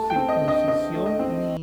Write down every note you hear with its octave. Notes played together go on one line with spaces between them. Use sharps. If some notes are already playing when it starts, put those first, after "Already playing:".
Already playing: A3 A5
G5
C4
D#5
D3
D#5
D3 D#5
A3
D#5
C4